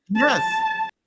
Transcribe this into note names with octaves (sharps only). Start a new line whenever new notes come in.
A5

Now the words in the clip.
Yes,